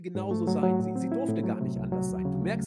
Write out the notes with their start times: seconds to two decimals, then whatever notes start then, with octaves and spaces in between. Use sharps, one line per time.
0.15 G#2
0.31 A3
0.47 F#3
0.63 F#3
0.80 A2
0.96 C4
1.12 E4
1.28 A2
1.43 F#3
1.61 C3
1.76 C2
1.92 F#3
2.09 D#2
2.25 C#3
2.41 A3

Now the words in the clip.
genauso sein. Sie, sie durfte gar nicht anders sein. Du merkst,